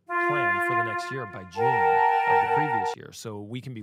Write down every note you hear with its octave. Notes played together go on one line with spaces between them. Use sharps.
F4
A#4 F#5 G5 A5